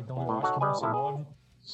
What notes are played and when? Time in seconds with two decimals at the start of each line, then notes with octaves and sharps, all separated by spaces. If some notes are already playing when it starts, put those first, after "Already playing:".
0.17 E2
0.29 A2
0.42 D#4 F#4 A4 C#5 F#5
0.61 G3 B4 D#5 G#5
0.81 A2 C3 F3 E4 A4
0.94 G#4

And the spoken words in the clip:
Então eu acho que vão ser nove.